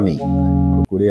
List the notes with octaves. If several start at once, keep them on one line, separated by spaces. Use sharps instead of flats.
D#2 C#3 F#3 A#3 C#4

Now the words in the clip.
mim. Né? Eu procurei